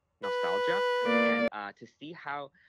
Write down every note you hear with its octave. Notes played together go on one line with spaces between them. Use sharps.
B4
A#3 D5